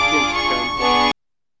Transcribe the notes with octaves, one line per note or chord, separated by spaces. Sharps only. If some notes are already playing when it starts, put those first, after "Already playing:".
Already playing: D4 F4 G#4 D6
C#6
B3 D4 G#4 C#6